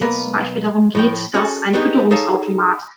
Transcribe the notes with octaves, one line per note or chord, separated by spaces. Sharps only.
B1 A#3 B3 A#4 B4
A2 F3 G5
C#4 F#4 G#4 A4
A3 B3 D4 D#4 G4 G#4
D#4 G#4 A4 C#5 F5 A5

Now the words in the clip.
jetzt zum Beispiel darum geht, dass ein Fütterungsautomat